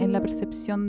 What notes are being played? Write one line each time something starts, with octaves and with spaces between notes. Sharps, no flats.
A#3
D#4